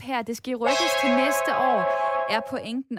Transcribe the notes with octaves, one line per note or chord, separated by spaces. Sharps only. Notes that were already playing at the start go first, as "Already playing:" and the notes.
C5 C#5 E5 G#5